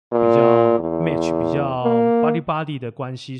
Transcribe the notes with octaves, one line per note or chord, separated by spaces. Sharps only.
A#2
E2
A#3